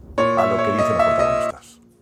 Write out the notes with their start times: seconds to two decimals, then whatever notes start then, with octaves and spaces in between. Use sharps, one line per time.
0.18 A#2 C#5
0.38 E5
0.58 C#5
0.78 D#5
0.99 E5
1.19 D#5